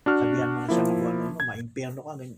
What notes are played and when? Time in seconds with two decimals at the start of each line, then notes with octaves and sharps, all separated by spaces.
0.06 D4 F#4 F6
0.68 F3 A#3 E4
1.40 G#6